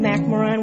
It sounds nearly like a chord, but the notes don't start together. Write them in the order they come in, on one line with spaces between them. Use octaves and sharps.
C#4 D#3 B3 E3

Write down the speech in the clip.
McMoRan,